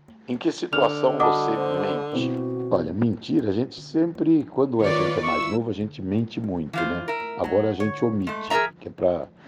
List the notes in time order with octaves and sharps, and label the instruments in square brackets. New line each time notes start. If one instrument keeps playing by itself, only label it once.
[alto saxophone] D3 [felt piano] F6 [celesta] F7
[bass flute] F#4 [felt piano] D#5 A5 B5 [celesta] F#5 D6 D#6
[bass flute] C5
[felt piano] B2 C4 E4 [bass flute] F#4
[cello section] D#3 C#5 D5 [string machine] F4 B4
[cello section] E4 [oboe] C#6 [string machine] E6
[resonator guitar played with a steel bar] E3 F4 C5
A#4 E5
F#3
C#5
G#3 A3
G#4 A#4 B4 D5 E5 A#5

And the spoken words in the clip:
Em que situação você mente? Olha, mentira, a gente sempre, quando a gente é mais novo, a gente mente muito, né? Agora a gente omite, que é para